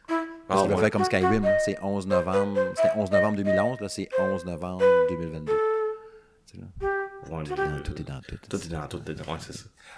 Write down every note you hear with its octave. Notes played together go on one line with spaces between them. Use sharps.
E4
G4
A4
F#4
F#4
D#5
C5
B4
C5
E5
D#5
D#5
C5
B4
A4
G4
F#4
G4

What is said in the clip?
Parce Ah, qu'il va ouais. faire comme Skyrim, là. C'est 11 novembre, c'était 11 novembre 2011, là, c'est 11 novembre 2022. Tu sais, là. Ouais, Tout mais, est dans euh, tout. est dans tout. Tout est dans tout. est dans- Ouais, c'est ça.